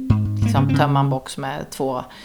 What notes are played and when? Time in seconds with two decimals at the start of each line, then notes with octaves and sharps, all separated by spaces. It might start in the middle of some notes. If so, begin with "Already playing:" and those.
Already playing: C4
0.10 G#2
0.25 G#2
0.42 G#2 A#3
0.57 C#3 B3
0.69 C#3 C4